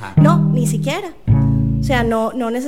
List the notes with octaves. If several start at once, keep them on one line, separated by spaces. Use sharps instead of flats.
D#3 G3
A1 A2 C#3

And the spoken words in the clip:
No, ni siquiera. O sea, no, no